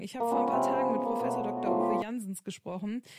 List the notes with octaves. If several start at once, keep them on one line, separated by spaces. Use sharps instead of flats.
A#3
C#3 F3 G#3 B3
C#4
C3 C4
C#3 F3 G#3 B3
B3
A#3
B2 F#3 A3 B3
F#4
B2 F3 F#3 A3 F4
G4